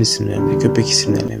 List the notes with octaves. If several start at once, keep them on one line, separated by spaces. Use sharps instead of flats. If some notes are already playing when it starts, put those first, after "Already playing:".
Already playing: E3 G3
E2 D3 G3
E3 G3 B3 D4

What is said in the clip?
isimlerini de köpek isimlerine